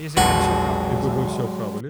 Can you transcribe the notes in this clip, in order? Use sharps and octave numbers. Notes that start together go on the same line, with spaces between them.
A#1 E2 F#3 G#3 F#4 B4